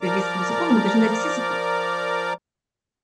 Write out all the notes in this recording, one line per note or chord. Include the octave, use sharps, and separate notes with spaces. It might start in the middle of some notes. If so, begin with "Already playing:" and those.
F3 A#4 D5 A#5 D6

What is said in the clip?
по еврейскому закону, мы должны знать все законы.